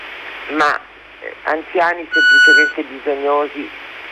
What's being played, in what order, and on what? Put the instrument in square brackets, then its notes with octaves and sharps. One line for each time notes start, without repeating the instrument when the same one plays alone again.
[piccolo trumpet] F#6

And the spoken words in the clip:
ma eh, anziani semplicemente bisognosi